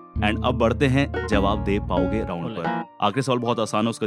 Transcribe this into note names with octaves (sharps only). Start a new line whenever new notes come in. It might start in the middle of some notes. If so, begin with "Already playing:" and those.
D#2 A2 A3
F#4 A#4
A#1 D#2 C#4
C#4
E3 F3 A#3